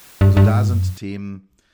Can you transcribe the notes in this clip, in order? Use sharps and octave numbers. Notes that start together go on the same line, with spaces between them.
G2
G2
G#2
F#2